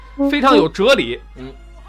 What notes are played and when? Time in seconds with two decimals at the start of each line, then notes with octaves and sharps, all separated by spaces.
0.19 C#4
0.50 D4